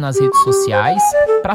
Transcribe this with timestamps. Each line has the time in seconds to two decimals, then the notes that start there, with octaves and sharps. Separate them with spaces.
0.15 G4
0.33 C#6
0.46 G4
0.71 C5
0.85 F#5
0.96 G#5
1.13 D5
1.28 A4